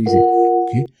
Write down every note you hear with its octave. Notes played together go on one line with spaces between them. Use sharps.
F4 A#4 F#5